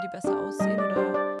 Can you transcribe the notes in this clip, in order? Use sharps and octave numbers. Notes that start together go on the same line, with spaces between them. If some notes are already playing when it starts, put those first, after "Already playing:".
Already playing: F5
D4 G4
G3 D#5
D5
D4 G4 C5
D5